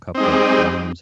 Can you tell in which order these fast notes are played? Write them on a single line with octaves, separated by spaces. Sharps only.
C4 D#4 G#3 G3